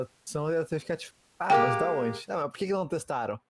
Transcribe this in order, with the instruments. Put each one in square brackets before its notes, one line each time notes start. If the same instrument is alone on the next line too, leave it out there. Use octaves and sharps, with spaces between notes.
[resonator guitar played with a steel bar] G#3 A#3 G4 [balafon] G5